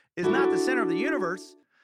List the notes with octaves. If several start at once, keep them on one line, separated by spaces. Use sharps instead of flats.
D4 E4 F#4 A4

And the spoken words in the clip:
is not the center of the universe,